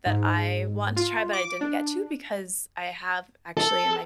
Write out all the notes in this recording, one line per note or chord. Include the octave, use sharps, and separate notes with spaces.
G#2
F4
D6
D4
A4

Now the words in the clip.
that I want to try, but I didn't get to because I have actually in my